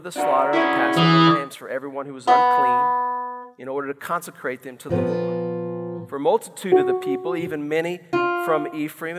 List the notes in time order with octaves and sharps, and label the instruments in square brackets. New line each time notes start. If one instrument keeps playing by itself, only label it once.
[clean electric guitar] D4 F#4 A#4
[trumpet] C#4 [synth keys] E4 G#4
[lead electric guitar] E3 [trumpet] D#6
[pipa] B3
[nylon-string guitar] A#2 F3 B3
[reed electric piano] F#4
[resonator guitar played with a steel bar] F4